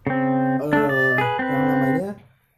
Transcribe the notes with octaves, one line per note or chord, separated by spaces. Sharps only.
C#3 C4
A3 D4
D5
G#4 B4
C4 B4